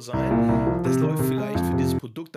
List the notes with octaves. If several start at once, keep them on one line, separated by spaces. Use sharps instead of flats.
C2
A#2
C2
F3
C3
D#3
C3
G#3
F2
C3